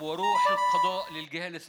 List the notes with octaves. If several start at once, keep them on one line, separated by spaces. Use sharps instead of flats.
A#5
B5
D5
B5